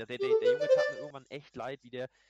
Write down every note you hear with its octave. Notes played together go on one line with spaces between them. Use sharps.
G4
A4
B4
D5
C5
D5